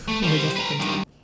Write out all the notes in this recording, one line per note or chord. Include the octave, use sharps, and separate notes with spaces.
A3
G3 C5
B4 A#5
G2 D#3